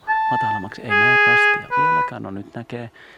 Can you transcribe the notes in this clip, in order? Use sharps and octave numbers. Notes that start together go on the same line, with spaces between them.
A5
G#4
B4